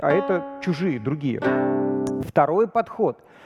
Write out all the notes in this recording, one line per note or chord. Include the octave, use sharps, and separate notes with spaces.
C#4
G2 C3 A3 D4